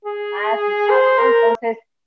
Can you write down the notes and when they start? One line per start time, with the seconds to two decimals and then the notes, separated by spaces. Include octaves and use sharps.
0.05 G#4
0.90 C5
1.18 A#4